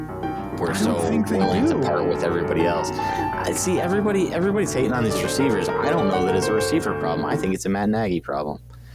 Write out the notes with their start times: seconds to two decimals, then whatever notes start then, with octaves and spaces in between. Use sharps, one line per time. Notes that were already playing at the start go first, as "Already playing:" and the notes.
Already playing: D#3
0.09 F#2
0.23 D#3 G5
0.38 G2
0.53 D#3
0.68 G2
0.82 D#3
0.97 G2
1.12 D#3
1.27 G2
1.41 D3 G5
1.56 F#2
1.71 D3
1.85 F#2
2.00 D3
2.15 F#2
2.30 D3
2.44 F#2
2.59 D#3 A5
2.74 F#2 A#5
2.89 D#3
2.99 A5
3.04 F#2
3.09 G5
3.19 D#3 A5
3.33 F#2
3.48 D#3
3.63 F#2
3.77 C3 G5
3.92 D2
4.07 D2
4.22 D#3
4.36 C3
4.51 D2
4.66 D2
4.80 D#3
4.95 D3 D#5
5.10 F#2 D5
5.24 D3 C5
5.40 F#2 A#4
5.54 D3 A4
5.68 F#2 A#4
5.83 D3 D5
5.99 F#2 D5
6.13 D3 F#5
6.28 D2 A#4
6.42 D3 C5
6.58 D2 C5
6.73 D3
6.87 D2
7.02 D3
7.17 D2
7.32 D#3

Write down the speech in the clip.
were so willing to part with everybody else. I see everybody everybody's hating on these receivers. I don't know that it's a receiver problem. I think it's a Matt Nagy problem.